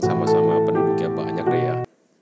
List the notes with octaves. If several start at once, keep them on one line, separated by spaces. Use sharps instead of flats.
A2 E3 F#4
A4
A4
G4
B2 F#4